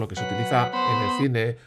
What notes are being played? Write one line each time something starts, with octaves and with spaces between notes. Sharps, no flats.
F#3 B4 F#5
B3 C5 B5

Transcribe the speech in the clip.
lo que se utiliza en el cine